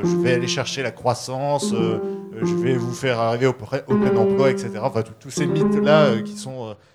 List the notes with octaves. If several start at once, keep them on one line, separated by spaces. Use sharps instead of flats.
F3
G#3
G3
F3
G3
F3
G#3
G3
F3
G3
G#3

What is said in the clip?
Je vais aller chercher la croissance, euh, je vais vous faire arriver au, plein emploi, etc. Enfin, tous ces mythes-là euh, qui sont euh,